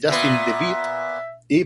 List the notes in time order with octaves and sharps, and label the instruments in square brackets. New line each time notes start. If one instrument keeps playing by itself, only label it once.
[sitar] A#2 B3 [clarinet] E5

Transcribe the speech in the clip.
Justin DeWitt y